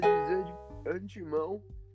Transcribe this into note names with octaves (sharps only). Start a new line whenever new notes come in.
G#4 B4 D#5 G#5